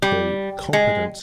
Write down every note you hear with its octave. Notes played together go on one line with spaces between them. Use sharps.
G3
G#3